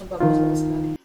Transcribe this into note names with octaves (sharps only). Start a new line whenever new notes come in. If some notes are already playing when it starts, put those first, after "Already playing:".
D#3 F3 D#4 F4